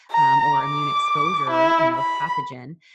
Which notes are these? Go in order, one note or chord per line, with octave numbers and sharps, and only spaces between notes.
A#5
D6
E4
B5